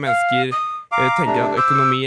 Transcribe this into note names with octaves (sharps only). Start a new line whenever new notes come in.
F5
D#6
F5 A#5 D6
C3 A3 D4
C5 D6 E6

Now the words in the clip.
mennesker eh, tenker at økonomi